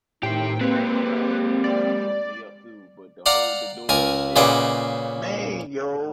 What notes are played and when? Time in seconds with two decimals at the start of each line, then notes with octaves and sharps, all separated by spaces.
0.23 A2 D3 D#3 D#4 G4 C5 G5
0.61 G#3 A#3 C4 G4 B4
1.64 D5
3.26 D5 F5 F#5 A#5
3.89 C#2 A#4 G#5
4.36 A#2 C#3 G#3 B4 F#5 D6